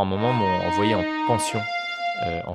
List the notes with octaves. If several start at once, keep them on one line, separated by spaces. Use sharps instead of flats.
D#4
F5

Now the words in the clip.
à un moment, m'ont envoyé en pension en